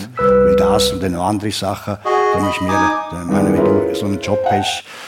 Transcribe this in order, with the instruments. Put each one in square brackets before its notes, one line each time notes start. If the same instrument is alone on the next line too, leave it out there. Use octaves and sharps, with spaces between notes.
[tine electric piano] C2 B4 E6 B6
[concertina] F#4 G#4 D#5
D#5 B5
D#4 G#5 D6 D#6
[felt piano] E2 D#3 G3 G#3 B3
C#4 E4 F4 G#4 A#4 B4
C5
F#5 G5